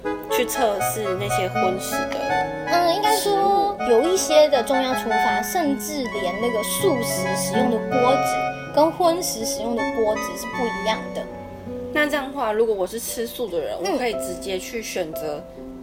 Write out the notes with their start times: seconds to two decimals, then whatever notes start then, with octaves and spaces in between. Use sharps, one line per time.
0.04 D#4 G#4 B4
0.29 A4 C#5
0.42 D#4
0.54 E5 G#5
0.79 B2 D#5 F#5
1.05 C#5 E5
1.17 B2
1.29 D#5 F#5
1.54 A3 D#5 F#5
1.91 C#4 E5 G#5
2.21 G#5
2.29 D#3 F#5 A5
2.66 C#4 G#5 B5
3.04 C#4 F#5 A5
3.42 A3
3.79 A3 D#5 F#5
3.88 G#5
3.97 F#5
4.04 C#5 E5
4.16 C#4
4.29 D#5 F#5
4.54 G#3 E5 G#5
4.72 F#5 A5
4.91 G#3 E5 G#5
5.10 F#5 A5
5.30 G#3
5.66 G#3
6.04 F#3 B5
6.12 C#6
6.19 B5
6.27 C#6
6.34 B5
6.41 F#3 C#6
6.49 B5
6.57 C#6
6.65 B5
6.72 C#6
6.79 C#3 B5
6.87 C#6
6.95 B5
7.02 C#6
7.10 B5
7.17 F#3 C#6
7.25 G#5 B5
7.53 A3 F#5 A5
7.91 C#3 D#5 F#5
8.28 C#3
8.66 E3
9.03 C#4
9.40 C#4
9.78 C#4 A5 C#6
10.15 A3 B5 D#6
10.44 B5
10.53 F#3 A5 C#6
10.91 B3
11.28 F#2
11.66 B3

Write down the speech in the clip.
去测试那些荤食的？嗯，应该说有一些的中央厨房，甚至连那个素食使用的锅子跟荤食使用的锅子是不一样的。那这样的话，如果我是吃素的人，我可以直接去选择